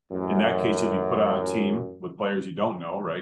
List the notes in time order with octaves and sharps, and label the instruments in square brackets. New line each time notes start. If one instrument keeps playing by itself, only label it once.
[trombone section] A1 F#2